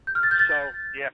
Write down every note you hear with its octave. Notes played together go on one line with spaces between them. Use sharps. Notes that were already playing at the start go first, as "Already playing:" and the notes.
G6
F6
A6
G6
A6